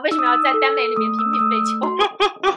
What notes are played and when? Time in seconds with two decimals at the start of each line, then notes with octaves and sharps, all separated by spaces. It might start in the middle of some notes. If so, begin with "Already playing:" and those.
0.11 D#4 E6
0.19 D#6
0.26 E6
0.54 A4
0.96 A3 D#6
1.19 E6
1.33 D#6
1.39 A3 E6
1.83 F#4 C6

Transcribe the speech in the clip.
为什么要在耽美里面频频被求？